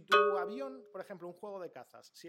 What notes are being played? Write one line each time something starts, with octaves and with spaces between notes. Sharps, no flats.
G#4 D5 C#6 D#6 F#6